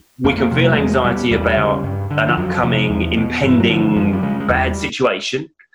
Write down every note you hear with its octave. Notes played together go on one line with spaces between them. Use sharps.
F2 A#3
A#3
C3 F3
F#3
A3
E2 G#3
B2 G3
E2 G3
C#3
G2
D3
F3
F2 F#3
C3 F3
E2
B2
G2 E3
F#3
D3 F3
F#2 F3
G3
C#3 G#3
G#3
E2 G3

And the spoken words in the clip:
we can feel anxiety about an upcoming impending bad situation